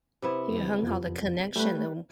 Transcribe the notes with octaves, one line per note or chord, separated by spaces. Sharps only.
C3 B3 E4
F2 F3
G3 A3 B4